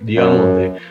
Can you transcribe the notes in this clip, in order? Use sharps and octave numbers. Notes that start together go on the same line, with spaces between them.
F#2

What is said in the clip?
digamos, de,